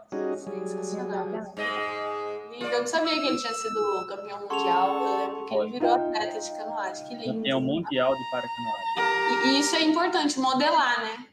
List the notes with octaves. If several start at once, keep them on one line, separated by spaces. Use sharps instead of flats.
G3 C#4 D#4 F#4 G#4
F#3 G3 G#4
G#2 G#3 D#5
F4 D5
E6
C#4 G#4 A4 F#5 A5 C6 C#6 F7
D#4 F4 G5
A#5
G4 A#4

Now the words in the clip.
Sensacional. Lindo. Eu não sabia que ele tinha sido campeão mundial. Eu lembro que Pode. ele virou atleta de canoagem. Que lindo. Campeão mundial de paracanoagem. E, e isso é importante, modelar, né?